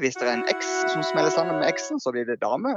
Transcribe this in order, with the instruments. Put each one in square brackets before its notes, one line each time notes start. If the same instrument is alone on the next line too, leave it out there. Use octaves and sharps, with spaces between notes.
[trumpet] E4 [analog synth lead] F#4 [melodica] F#5
[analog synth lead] C#5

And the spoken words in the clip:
Hvis det er en X som smeller sammen med X-en, så blir det dame.